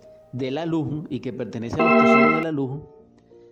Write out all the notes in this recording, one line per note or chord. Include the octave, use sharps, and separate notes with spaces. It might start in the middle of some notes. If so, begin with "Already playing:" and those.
A#3 G4 E5 C6 E6